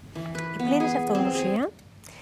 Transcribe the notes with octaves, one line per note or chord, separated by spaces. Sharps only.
E3
B4
B3
G#4
C4
G#4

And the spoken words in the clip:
Η πλήρης αυτογνωσία